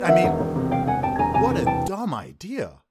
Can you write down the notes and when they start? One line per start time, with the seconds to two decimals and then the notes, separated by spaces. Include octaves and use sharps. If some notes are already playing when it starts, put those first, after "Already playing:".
Already playing: B3
0.08 D#3 E5 F#5
0.24 E1
0.40 E1
0.56 C3
0.71 C3 F5 G5
0.87 E1 F#5 G#5
1.03 C3 G5 A5
1.19 E1 G#5 A#5
1.34 C3 G#5 A#5
1.51 E3
1.66 C3 G5 A5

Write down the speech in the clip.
I mean, what a dumb idea!